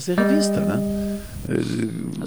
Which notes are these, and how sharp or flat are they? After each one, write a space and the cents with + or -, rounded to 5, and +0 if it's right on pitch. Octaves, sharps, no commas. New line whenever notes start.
G3 +35 D#5 +5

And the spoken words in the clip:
ser revista, né? Eh,